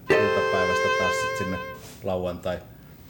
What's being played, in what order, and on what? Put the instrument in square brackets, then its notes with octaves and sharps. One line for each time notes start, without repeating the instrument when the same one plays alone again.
[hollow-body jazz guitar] G4 A4 D#5 [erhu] C5